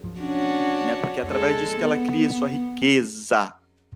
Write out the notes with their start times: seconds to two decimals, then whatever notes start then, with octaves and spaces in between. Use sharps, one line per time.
0.20 C#4 D4 F#4
1.27 G#3 A4
1.81 B3